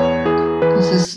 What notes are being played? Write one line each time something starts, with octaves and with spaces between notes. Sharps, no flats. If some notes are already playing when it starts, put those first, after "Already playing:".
Already playing: E2 B3 C#5
E3 G#4
E3 B4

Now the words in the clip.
Entonces,